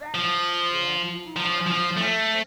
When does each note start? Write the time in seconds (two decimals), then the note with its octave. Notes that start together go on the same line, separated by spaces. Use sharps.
0.15 F3
1.36 F3
1.67 F3
1.97 A3